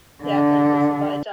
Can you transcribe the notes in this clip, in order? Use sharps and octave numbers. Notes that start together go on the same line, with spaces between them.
D3